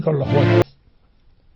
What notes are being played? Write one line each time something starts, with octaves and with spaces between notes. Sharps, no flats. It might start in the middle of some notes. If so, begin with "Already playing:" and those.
A2 F3 D4